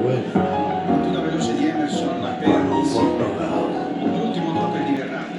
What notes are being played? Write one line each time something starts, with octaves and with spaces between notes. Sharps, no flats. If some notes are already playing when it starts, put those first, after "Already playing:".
Already playing: A#2 G#3 B3 D#4 F#5
F#2 C#3 F#3 C#4 F#5
G#5
F#5
D#2 D#3 F#3 A#3 C#4 F5
F5
A#2 F3 A#3 F#5
F#5
F#5
F#2 F3 B3 D#4 F5
F5
F#5
D#2 C#3 F#3 C#4 G#5
A#5
F2 F3 B3 D#4 A#5
C#3 F3 B3 D#4 G#5
F#5
G#2 F#3 A#3 C#4 F5
F#5
G#5
A#2 F3 G#3 G#5
G#5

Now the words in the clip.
questo? battuta veloce di Emerson Ma per. L'ultimo tocco è di Verratti,